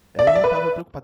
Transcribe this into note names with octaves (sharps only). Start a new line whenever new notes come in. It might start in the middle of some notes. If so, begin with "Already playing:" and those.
D5
E5
D5
B4